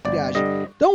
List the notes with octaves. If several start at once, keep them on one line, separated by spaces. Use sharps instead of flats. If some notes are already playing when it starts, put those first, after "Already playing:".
G1 D5
G2 D3 G3 D#5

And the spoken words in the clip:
triagem. Então